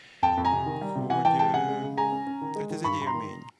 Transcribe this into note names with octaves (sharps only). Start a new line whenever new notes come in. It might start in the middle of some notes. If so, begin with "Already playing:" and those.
F2 G5 A5
F2
G#5 A#5
C3
D#3
G3
C3
E3 F#5 G#5
E3 G5 A5
G#3 G5 A5
C#3 F#5 G#5
G#3
C#3
G#3 G#5 A#5
C#4
C#4
D#3
G#3
D#3
G2 B5 C#6
G2 B5
A#5 C6
D#3